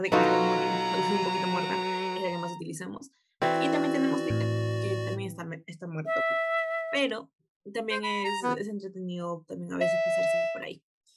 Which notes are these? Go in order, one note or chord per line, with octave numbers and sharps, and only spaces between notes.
B2 F#3 D#4 F4 F#4 A4 B4 A#5
E3 C4 F#4 D5
A2
E5
C5
B5
A#5
B3
E5